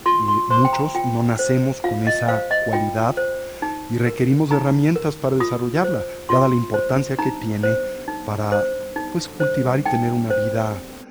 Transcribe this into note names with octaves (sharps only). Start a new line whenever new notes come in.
F4 C6
C6
C5 C6
G5
A#5
F4 G5
C5
F4 F5
D#5
C5 F5
D#5
F4 G5
C5
D#4
A#4
D#4 A#5
A#4
F4 D#6
C5
F4 C6
C5
D#4 A#5
C5
D#4
C5
D#4
C5
D#4 G5
C5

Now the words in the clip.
eh, muchos no nacemos con esa cualidad y requerimos herramientas para desarrollarla, dada la importancia que tiene para pues cultivar y tener una vida